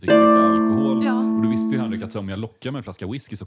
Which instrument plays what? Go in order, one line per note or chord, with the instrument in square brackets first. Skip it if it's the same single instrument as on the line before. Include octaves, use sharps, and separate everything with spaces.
[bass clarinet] A3 [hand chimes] E4 [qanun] C5 D5